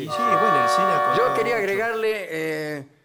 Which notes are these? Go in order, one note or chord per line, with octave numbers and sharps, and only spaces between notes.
A#3 F#4 D5